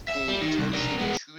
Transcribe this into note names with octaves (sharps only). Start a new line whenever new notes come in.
E5
G3
D#3
C2
D4 A#4
G#3 B3